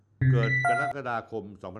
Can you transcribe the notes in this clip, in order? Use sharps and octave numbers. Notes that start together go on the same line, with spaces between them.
C3
B6
F5